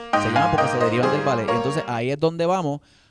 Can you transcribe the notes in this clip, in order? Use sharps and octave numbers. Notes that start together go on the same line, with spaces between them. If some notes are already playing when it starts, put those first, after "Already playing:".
Already playing: A#3
G#2 D#5 G5
F5 G#5
A#3 D#5 G5
C5 D#5
G3 G#4 C5
A#3 A#4 C#5